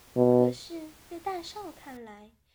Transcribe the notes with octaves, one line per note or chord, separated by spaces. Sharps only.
B2